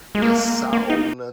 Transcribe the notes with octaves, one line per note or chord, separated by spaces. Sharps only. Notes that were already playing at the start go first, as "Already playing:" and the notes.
G#3
A#3
A#3
D#4